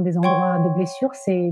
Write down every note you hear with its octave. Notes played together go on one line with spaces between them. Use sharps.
C#5 F#5 G5 C6 C#6 G#6